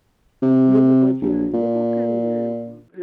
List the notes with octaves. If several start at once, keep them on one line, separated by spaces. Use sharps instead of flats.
C3
A#1
A#2